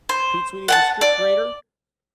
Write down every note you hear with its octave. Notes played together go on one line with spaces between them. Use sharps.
C5
F#5 G5 A5
D5